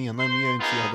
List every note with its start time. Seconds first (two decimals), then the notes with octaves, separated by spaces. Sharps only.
0.19 C5 C6
0.59 A#3 B3 D#4 F4 G#4